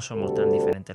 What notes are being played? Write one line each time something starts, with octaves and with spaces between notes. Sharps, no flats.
D2 C3 G3 A4